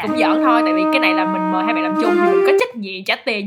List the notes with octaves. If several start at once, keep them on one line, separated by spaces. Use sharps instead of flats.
D#4
D#4
F4
G4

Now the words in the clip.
cũng giỡn thôi tại vì cái này là mình mời hai bạn làm chung thì mình có trách nhiệm trả tiền.